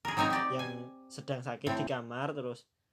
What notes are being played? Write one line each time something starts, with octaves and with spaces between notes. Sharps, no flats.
G#4 A#4
F#3 C4 D#4 G#5 A#5
G4 D5
G#5
A2 C4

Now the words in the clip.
yang sedang sakit di kamar terus